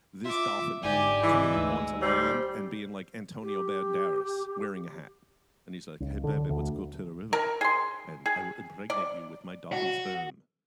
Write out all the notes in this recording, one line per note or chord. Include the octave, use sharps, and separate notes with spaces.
F4 E5 D6
G1 G#2 G4 D5 G#5
E3 G#3
D2 D#4 E6
G3 C5
G4
C#2
D3
D2
A#4
G#4 C6
G#4
D5
F#4